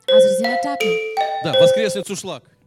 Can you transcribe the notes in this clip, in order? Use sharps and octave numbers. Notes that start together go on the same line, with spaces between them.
C5
F5
A4 D7
D#5 G5
C5